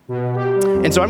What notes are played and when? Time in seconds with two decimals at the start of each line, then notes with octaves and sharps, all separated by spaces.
0.09 B2
0.35 G4
0.55 G3
0.74 F2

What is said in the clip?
And so, I'm